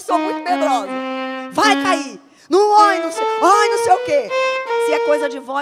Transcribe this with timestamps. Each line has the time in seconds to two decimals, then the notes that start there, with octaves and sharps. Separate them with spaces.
0.10 D#4
0.48 C#4
0.87 C4
1.63 C#4
2.77 E4
3.16 A4
3.53 A#4
3.92 B4
4.30 C5
4.68 A#4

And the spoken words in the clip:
sou muito medrosa. Vai cair. Não, oi, não sei, ai, não sei o quê. Se é coisa de vó,